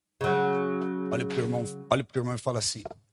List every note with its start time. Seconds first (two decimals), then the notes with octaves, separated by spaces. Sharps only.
0.21 C#3 F#3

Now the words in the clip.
Olha para o irmão, olha para irmão e fala assim: